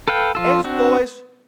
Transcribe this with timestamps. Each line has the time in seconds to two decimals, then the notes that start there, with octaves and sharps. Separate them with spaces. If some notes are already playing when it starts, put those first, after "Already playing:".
0.08 A4 B4 F5 G5
0.35 F3 F4 A4
0.64 C4 D4 F#4